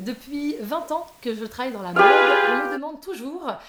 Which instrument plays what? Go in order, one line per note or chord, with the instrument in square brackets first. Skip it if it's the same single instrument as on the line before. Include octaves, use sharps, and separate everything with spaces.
[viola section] F4 G#4 B4 [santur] G4 F5